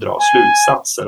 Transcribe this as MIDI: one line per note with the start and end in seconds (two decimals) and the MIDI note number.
0.19 0.73 80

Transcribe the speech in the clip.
dra slutsatser.